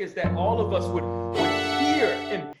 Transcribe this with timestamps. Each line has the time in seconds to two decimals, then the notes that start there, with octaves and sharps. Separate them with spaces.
0.24 F#2 A#2 F3
1.35 D4 G4 A4 E5 F#5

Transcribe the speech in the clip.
is that all of us would would hear and,